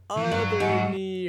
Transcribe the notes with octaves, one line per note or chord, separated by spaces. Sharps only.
E3
F3
G2 F#3
G#2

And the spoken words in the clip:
other knee